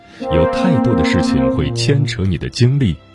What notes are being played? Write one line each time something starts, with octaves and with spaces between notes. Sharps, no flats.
A#3 C4
A#2